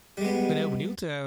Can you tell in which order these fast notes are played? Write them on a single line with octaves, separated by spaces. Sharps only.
G3 G#3 B3